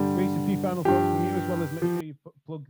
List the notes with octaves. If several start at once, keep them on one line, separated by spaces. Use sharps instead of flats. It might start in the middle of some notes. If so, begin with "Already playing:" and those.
Already playing: G2 D3 G3
G2 F3 G4
F3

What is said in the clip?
Reese, a few final thoughts from you, as well as make sure you put, plug